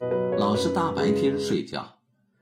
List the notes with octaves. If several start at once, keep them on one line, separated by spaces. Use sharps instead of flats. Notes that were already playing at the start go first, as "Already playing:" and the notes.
Already playing: B2 F#3 B4 D#5
F#3 B4
C#5
F#2 B4
C#3 G#3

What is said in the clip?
老是大白天睡觉，